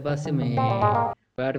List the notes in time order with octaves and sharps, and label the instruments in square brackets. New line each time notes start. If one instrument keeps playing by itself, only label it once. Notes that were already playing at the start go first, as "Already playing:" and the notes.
[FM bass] D3
D#3
C3
[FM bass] A#2 [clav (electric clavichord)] C4
[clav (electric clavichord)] G3
[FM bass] G#2 [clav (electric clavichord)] G#3
[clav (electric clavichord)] A#3